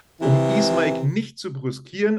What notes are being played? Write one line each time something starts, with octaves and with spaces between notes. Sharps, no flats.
C3 E3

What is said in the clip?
um Ismaik nicht zu brüskieren.